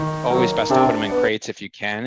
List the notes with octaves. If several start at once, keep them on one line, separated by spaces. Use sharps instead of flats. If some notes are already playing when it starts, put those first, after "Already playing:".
Already playing: D#3
F#3 A#3
C3 D4
B3